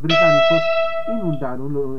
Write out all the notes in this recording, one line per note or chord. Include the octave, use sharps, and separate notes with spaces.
E5